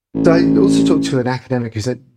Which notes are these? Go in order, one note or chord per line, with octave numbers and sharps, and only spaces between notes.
A1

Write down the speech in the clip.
So I also talked to an academic who's a